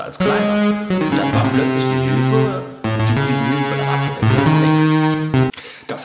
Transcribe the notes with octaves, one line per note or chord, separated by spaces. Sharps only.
F#3
G#3
F#3
D#3
C#3
C#3
A2
C3
C3
A2
A2
C#3
A2
C3
C#3
D#3
C3